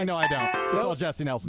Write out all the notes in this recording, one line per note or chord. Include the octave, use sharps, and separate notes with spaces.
A5
F#4
F4 G4 A4 C5